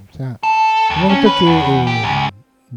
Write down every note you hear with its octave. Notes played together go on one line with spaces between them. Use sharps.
A4
D#2
C#4
B4
E2
G4
C#2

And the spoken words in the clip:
O sea, un momento que eh,